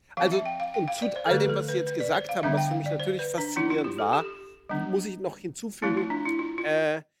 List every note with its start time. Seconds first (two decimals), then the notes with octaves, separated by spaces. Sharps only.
0.17 F3 C4 F5
0.32 E5
0.46 G5
0.60 F5
0.74 G5
0.88 F5
1.02 D5
1.16 C5
1.26 A4
1.30 D3 F3 A3 B4
1.50 A4
1.69 B4
1.87 B4
2.00 D5
2.14 C5
2.29 F5
2.43 D3 G3 B3 D4 E5
2.57 G5
2.71 F5
2.86 D5
3.00 C5
3.19 B4
3.38 D4
3.56 F3 B3 D4 E4
3.70 F4
3.84 G4
3.98 A4
4.13 G4
4.69 G3 B3 D4
5.82 F3 A3 C4 E4
5.97 F4
6.10 D4
6.25 E4
6.39 F4
6.58 F4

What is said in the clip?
Also und zu all dem, was Sie jetzt gesagt haben, was für mich natürlich faszinierend war, muss ich noch hinzufügen, äh,